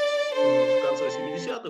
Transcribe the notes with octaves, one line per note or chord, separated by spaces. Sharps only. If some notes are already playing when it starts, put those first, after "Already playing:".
Already playing: D5
D4 A4 C5
C4 A4